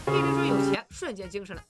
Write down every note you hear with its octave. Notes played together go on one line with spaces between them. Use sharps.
C#3
G3